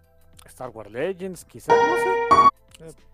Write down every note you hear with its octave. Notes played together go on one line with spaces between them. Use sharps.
A#4
C#6